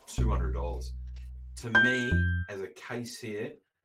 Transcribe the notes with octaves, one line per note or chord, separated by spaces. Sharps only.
B1
G6
F2